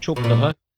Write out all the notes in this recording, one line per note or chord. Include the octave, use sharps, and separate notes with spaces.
B2
A#2